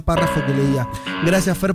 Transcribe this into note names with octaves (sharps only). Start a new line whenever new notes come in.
C2 C#5 B5
F#2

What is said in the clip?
párrafo que leía. Gracias Fer